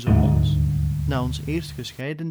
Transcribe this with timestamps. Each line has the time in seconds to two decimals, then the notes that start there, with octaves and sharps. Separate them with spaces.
0.07 D#1 D2 G#2